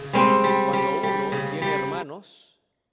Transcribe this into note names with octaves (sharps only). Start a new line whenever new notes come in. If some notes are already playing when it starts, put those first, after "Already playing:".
Already playing: C#3
G3 G#3 C4
G3
G3
G3
C#3
G3